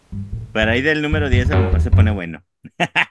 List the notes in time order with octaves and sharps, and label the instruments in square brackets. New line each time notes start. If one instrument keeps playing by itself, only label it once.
[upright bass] G2
A2
F#2
F#2
G2
E2
F#2
E2
F#2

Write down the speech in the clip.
para ahí del número 10 a lo mejor se pone bueno.